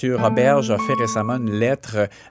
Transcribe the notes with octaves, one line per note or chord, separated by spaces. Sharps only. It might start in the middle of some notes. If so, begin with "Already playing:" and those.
A3
C#6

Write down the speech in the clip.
Robert a fait récemment une lettre